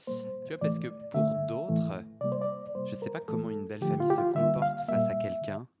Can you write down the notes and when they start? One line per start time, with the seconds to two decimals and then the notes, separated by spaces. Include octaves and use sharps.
0.07 A#2 G3 A#3 C5
0.61 A2 E3 A3 D5
1.14 D3 A3 E5
1.68 A2 E3 A3
2.21 C3 G3 A#3 D5
2.32 C5
2.42 D5
2.75 C3 G3 A#3 C5
3.02 A#4
3.28 A2 E3 A3 A4
3.81 D3 F3 A3 G4
4.00 F4
4.10 G4
4.18 F4
4.35 D3 G3 A#3 E5
4.62 F5
4.88 A#2 G3 A#3 E5
5.42 D3